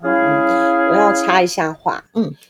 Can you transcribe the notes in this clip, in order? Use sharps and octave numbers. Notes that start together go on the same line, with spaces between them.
C#4 E4 G#4 F5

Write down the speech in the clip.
哦，嗯，我要插一下话，嗯，